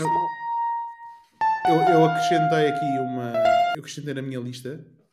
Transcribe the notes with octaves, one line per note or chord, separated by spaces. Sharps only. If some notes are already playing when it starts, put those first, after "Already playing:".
A#5
A5
F#5
F5
E5
F5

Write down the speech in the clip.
isso mal. Eu, eu acrescentei aqui uma. Eu acrescentei na minha lista